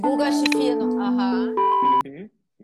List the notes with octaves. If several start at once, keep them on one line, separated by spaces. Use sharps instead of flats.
D4 A5
D4
A4
B3
B3
A4
G4 B5
C6
C4 B5